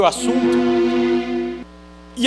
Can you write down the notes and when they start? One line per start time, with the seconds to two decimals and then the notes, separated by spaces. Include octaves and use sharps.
0.13 B3 F4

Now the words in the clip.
o assunto, e